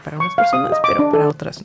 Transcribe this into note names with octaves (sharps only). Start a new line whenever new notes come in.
C#6
F5
D#6
D#5
D6
D4
A4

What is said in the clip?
para unas personas, pero para otras